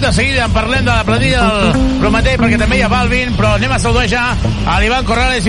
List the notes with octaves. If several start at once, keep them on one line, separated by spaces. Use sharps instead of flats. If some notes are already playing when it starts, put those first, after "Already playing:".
F2
G2
A2
A#2
D#3
G3
A3
C4
A#3
G3
A2
A2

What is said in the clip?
De seguida en parlem de la plantilla del Prometei perquè també hi ha Balvin, però anem a saludar ja a l'Ivan Corrales.